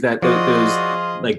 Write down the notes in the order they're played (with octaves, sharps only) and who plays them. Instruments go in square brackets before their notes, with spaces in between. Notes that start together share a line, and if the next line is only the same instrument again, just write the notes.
[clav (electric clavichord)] F3 [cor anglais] F4 [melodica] F#4 D5 [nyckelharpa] G#4 D#5